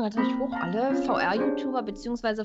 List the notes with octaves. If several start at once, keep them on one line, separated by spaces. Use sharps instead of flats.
A#3 C4 A#4 A#5 B5
F5 A5 A#5
C4 C#4 F4
C#5 F5
C#4 D4 G4 G#4 C5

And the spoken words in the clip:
da dachte ich, hoch, alle VR-YouTuber, beziehungsweise